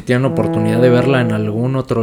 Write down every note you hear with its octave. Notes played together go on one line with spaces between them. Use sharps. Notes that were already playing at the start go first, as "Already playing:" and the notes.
E3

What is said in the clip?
tienen oportunidad de verla en algún otro